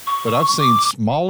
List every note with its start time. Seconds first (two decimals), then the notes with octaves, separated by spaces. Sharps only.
0.07 C#6
0.59 D6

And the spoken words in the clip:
but I've seen small